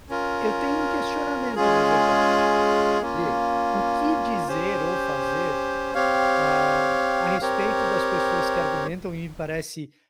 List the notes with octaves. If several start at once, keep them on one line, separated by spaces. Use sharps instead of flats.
C#4 F4 A#4
G#3 C#4 F4 G#4
A#3 C#4 F4
C#4 G4 C5
C4 G4 C#5 F5
C4 G4 A#4 C#5